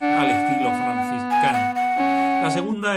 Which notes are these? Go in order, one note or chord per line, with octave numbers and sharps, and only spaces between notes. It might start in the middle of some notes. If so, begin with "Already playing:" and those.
Already playing: D4 F#5
B3
G#5
F#5
F#5
C#4